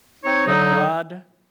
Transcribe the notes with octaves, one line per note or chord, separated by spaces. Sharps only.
C4 D#4 C#5
D3 F#3 D#4